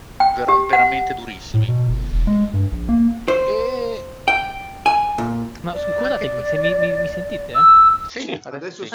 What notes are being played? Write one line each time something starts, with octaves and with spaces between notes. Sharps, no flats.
G5
G4
F#5
A2
B2
G1
E1
G#3
G2
A#1
A#3
C5
G5
G#5
A#2
D5
E6